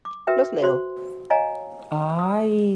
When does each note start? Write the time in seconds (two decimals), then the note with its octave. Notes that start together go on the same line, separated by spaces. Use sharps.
0.05 D6
0.27 F#4 A#4 B4 E5 G5
0.62 F#4 C5 C6
1.30 C#5 D#5 F5 G#5 A#5
2.19 D#6